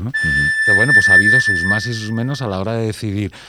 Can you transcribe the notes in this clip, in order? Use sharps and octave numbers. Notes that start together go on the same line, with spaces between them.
A6